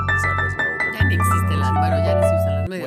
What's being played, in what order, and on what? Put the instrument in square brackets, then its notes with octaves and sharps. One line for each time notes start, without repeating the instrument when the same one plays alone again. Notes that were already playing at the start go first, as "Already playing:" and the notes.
Already playing: [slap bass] F#1 F#2 F#3 [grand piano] D6 E6
[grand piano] A6
B6
A6
A6
B6
[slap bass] F#2 F#3 A3 [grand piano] A6
[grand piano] D6
E6
A5
F#5
E5
D5
E5